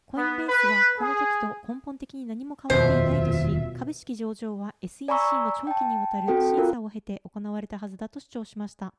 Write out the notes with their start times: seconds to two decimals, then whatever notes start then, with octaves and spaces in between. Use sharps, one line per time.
0.17 B3
0.48 B4
0.99 G#4
2.70 D#1 F2 B2 F4 C5 E5
5.08 D5 G#5 A#5 B5 C#6 E6
5.67 G5 A5
6.28 C4 F#4 A4 F#5 G5
6.57 F4 A#4